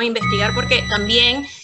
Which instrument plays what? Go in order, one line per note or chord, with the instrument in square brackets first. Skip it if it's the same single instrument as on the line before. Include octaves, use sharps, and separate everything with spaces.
[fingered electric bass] D1 B2 F#3 [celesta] D#6 C#7 [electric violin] B6